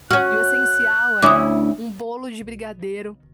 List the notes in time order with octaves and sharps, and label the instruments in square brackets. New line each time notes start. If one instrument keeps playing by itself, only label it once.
[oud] C#4 F#4 [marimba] F6 [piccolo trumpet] F#6
[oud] D2 C#4 E4 [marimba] D6 D#6